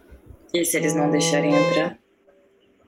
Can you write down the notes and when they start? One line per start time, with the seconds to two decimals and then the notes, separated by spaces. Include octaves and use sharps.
0.71 E3
1.51 C5